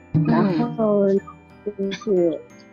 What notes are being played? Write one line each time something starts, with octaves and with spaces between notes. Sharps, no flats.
D#3 E3 D4